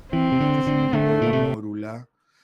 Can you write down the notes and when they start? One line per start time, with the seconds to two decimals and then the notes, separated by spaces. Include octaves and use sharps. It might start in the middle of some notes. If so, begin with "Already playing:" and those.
0.13 E3 C4
0.32 C3
0.41 D3
0.67 D3
0.93 D3 A3
1.22 A#2
1.33 C3